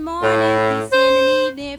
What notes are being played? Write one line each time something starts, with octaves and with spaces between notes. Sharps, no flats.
A2
C5